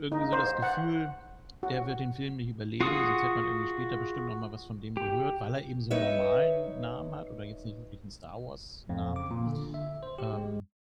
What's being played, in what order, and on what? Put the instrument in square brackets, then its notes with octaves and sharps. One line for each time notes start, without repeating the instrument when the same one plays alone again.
[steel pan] D#4
C5
F#5
F#4
[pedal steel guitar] F4 F#4 G#4 F#5 D#6
G4
[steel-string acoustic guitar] D#4 B4 C#5 E5
[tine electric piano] F2
D6
A#2
D3
E5
C5
G4
G#3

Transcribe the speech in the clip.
irgendwie so das Gefühl, der wird den Film nicht überleben, sonst hätte man irgendwie später bestimmt noch mal was von dem gehört, weil er eben so einen normalen Namen hat oder jetzt nicht wirklich einen Star Wars Namen. Ähm,